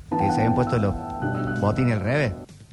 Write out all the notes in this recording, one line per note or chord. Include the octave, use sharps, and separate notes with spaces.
E3 B3 D4 A5
G5
F#5
G5
E6
B2 G3 D4 F#6
E6
F#6
E6